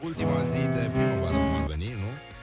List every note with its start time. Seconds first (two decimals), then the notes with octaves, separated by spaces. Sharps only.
0.16 E2 G#2
0.51 C3
0.93 C3 G3
1.29 A2 G#3 C#4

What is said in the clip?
Ultima zi de primăvară, cum ar veni, nu?